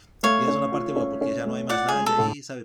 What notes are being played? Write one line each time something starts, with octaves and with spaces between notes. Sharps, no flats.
A3 C#5 F5
C#4
F4
C#4
C#4
A3
F4 D5 F#5
G#4
G#3
A4
A2